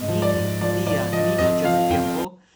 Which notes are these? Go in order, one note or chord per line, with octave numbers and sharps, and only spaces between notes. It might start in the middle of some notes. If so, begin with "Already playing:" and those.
Already playing: G#2 D#5
F3
D5
G#2
F3 D5
F3 D5
F3 D#5
F2 D#5
F3 F5
F2 G5